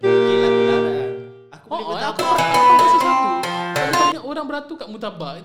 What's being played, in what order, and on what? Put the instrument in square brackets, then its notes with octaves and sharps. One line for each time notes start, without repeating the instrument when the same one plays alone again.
[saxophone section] A#2 G4
[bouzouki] E4
E3
B3
E4
C4
F3
D3
F4